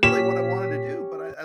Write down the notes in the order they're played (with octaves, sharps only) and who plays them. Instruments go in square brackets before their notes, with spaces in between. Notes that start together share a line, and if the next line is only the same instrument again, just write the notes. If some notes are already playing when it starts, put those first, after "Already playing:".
[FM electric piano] A#2 B6 [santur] C#4 [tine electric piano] G4 [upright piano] E7